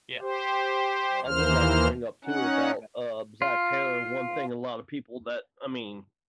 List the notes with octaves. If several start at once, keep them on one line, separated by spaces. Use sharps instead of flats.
G4 C5
D#2 E3 A#3 C5 F6
C#4 D#4 F#5
F4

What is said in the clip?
Yeah. Right. I would like to bring up too about uh, Zac Taylor. One thing a lot of people that I mean